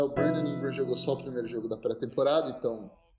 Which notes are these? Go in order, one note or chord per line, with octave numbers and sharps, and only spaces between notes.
C3 F3 D#4 B4 E5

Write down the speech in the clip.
O Brandon Ingram jogou só o primeiro jogo da pré-temporada, então